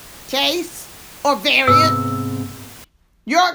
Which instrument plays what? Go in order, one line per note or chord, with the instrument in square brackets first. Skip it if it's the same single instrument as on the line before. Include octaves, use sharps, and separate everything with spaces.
[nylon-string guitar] G#2 C3 B3 [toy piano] E6